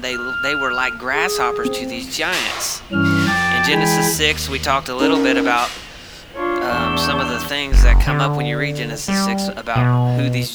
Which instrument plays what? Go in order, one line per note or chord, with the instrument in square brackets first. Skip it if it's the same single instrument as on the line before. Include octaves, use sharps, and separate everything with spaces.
[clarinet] F6
G#4
[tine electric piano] C4
[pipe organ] G2 E3 C#4 F6
F2 G5 A5 D6 A6
E3 G#3 G5 G#5 B5
D#2
[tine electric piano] C#4 D#4 A#4
[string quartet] D4 F4 C#5
E2 D4 C#6 E6 G6
[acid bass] F#1
D3
G3
B2